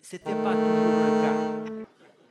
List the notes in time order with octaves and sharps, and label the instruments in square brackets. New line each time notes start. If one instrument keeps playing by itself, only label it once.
[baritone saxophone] D#3 [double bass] A3